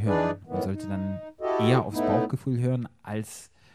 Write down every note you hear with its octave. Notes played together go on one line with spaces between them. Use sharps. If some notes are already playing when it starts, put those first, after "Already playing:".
E3 D4 D#4 G#4 B4 D5
A2 D#3 E3 B3
D#4
E4 F#4 G4 A4 D#5
A2 A3 B3 D#4 E4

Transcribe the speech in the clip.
hören und sollte dann eher aufs Bauchgefühl hören, als